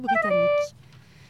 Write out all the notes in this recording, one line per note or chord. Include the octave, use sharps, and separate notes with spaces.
G5
E5
D#5
D5